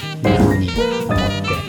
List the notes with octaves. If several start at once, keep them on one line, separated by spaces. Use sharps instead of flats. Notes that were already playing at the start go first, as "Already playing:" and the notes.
C2 F#2 G#3 G4 C5 C7
G2 A#2 C#3 G3 G#3 C4
A#6
A#3 A#4 B4
G2 D#5 D#6 A6
D6 D7 E7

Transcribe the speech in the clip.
いうふうに思って